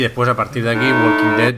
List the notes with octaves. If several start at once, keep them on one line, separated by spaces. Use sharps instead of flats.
A2 D#4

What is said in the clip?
después a partir de aquí Walking Dead